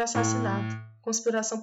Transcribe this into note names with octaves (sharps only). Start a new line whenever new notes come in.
A2